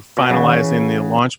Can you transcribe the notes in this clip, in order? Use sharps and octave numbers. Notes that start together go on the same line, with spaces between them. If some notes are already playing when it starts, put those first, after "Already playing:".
B2
C#3 F#3
E3
D#3
E3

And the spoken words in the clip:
finalizing the launch,